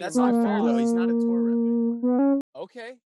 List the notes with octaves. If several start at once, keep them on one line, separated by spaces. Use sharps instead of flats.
B3
A#3
G#3
A#3
B3
C#4